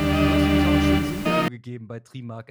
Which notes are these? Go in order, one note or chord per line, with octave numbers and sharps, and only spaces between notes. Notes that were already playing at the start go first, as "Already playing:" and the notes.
Already playing: D#2 D3 G3 D4
D#5
F3 A#3 D#4 D#5